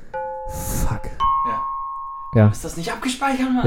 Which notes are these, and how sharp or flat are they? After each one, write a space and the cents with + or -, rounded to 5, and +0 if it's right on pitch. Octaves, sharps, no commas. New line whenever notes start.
C5 +5 A5 -45
A#5 +0 C#6 -40